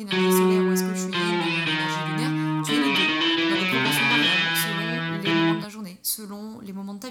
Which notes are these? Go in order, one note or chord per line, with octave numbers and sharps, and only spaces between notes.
F#3
F3
E3
D#3
D3
C#3
D#3
D#3
E3
E3
F#3
C3
D3
C#3
D3
E3
E3